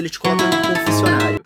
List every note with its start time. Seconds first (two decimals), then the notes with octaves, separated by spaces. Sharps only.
0.24 F#3
0.39 E4
0.52 E4
0.63 E4
0.75 A4
0.86 G#2
1.06 F4
1.20 E5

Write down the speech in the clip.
ele te coloca em um confessionário.